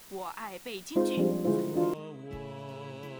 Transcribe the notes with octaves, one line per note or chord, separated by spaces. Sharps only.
G#3 C4 D#4 F4 C5
F3 G3 G#3 C4 D4 F4
D3 G#3 E4 F4 C5
E3 D4 F4 F#4